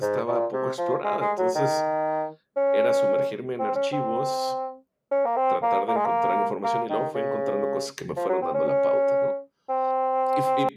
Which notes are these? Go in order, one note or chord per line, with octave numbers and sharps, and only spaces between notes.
G#2
A#2
C3
F3
G#3
G#3
F#3
D#3
C#4
C4
C#4
C4
C#4
A#3
C4
A#3
A#3
G#3
A#3
A#3
D#3
C#3
F3
F#3
C4
C#4
C#4
C4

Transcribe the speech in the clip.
estaba poco explorada, entonces era sumergirme en archivos, tratar de encontrar información y luego fui encontrando cosas que me fueron dando la pauta, ¿no? Y,